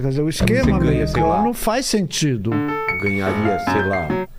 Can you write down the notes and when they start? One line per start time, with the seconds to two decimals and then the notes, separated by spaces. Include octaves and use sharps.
0.40 A#2 F#3
0.62 C2 D#3 C4
0.93 D#5
1.16 G#5
2.52 D3
2.68 A4
2.88 C#7
3.06 C#7
3.27 F#1
3.45 F5
3.67 F#2
3.79 G6
3.93 C7
4.10 F#3